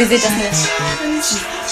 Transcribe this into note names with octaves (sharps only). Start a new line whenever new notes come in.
C5
G#3
E5
D#3
G#4
D3